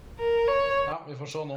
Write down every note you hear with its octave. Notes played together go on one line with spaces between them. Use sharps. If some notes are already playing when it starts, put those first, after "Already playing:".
A#4
C#5